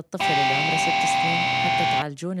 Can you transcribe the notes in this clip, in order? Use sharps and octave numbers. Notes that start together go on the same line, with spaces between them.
E4 G4